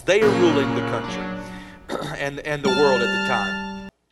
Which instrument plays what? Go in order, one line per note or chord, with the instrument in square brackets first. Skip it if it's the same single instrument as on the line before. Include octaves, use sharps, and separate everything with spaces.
[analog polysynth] A#2 C#4 F#6 [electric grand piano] C#3 F#3 A#3
[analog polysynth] F#3 D4
[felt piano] G3 [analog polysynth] A5 F6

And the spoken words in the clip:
They are ruling the country and, and the world at the time.